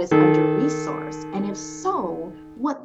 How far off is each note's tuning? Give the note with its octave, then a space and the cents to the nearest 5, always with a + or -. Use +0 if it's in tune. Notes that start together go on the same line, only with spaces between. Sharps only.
D#3 -5 A4 -20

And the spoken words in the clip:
is under resourced? And if so, what